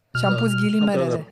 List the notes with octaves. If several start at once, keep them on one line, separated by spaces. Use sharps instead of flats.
B2 F6